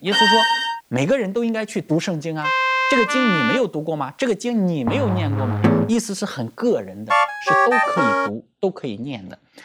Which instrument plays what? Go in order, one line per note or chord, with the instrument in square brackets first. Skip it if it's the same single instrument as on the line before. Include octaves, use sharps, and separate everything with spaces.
[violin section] A#5 G6 A#6
[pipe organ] C5
D4
[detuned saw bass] G#2
[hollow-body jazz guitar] E2 A2
[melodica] D5 F5 A5 C#6
G#5
G4 C#5
D#5 G5 A5
D5
C#4 A#4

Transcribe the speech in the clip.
耶稣说，每个人都应该去读圣经啊，这个经你没有读过吗？这个经你没有念过吗？意思是很个人的，是都可以读、都可以念的。